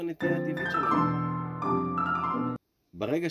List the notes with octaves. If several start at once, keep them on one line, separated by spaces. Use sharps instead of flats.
D3 F3 C4 A6
A6
G6
E6
D6
E2 B2 B3 D4 C6
F2 C3 G3 D4 D6
E6
F6
D6
C6
B2 B3 D4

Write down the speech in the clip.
הנטייה הטבעית שלנו. ברגע